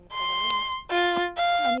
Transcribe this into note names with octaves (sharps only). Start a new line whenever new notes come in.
C6
F4
F5